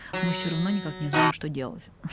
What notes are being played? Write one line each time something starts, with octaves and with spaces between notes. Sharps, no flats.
F#3
B2 D#4 F#4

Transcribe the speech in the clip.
мы все равно никак не знаем, что делать.